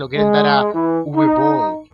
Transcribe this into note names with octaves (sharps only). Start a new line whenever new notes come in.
G#3
E3
D#4